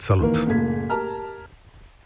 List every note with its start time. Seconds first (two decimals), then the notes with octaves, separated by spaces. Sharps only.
0.20 D#3 E3 A#3 A#4
0.47 F#1 A2 A#3 G#6 B6
0.90 G4 A#4 A5 A#5 F6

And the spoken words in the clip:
Salut!